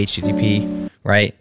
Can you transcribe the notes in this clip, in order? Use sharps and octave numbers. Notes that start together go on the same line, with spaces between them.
F#2 F#3 A3 D4 D5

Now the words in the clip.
HTTP, right?